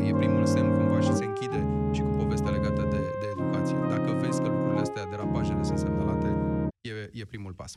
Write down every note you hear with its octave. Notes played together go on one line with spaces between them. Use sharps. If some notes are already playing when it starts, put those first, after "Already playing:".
Already playing: G2 D#3 A#3 C#4
C5
G4
D#2 C#3 G#3 G#4
G#4
C5
C#3 F3 C4 D#4 C5
D#5
C5
G#4
D#2 C#3 F3 G#3 D#4
A#4